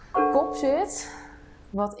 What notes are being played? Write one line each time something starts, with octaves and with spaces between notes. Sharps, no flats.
D4 A4 A#4 C5 F#5 C#6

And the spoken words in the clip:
kop zit, wat